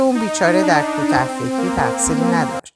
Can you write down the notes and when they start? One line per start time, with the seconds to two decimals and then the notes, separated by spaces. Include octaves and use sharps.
0.15 D#4
0.62 D4
1.10 C4
1.58 A#3